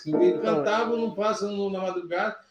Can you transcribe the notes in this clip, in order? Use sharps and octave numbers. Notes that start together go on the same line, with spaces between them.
A3 D4 D#4 F#4 A4 A#4